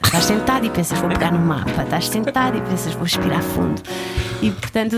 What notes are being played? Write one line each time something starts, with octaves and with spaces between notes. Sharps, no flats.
C#2 C#3 F#3 B3 D#4
F#1 F#2 E3 A#3
C#2 B2 G#3 B3 D#4
B1 B2 G#3
G#1 F#2 D#3 F#3
A#2 F#3 C#4 F#4